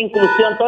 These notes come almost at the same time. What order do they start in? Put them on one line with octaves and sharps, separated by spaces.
A5 B4 A#5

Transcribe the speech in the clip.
inclusión, todo